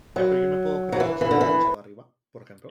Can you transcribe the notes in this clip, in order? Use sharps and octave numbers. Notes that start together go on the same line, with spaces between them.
F#3
F#3
E3
E3
D3
E3